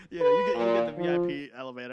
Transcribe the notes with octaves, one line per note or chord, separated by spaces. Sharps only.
B4
A#2
F3